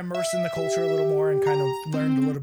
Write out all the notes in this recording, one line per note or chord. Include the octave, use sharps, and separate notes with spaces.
E5
G4
A#5
C4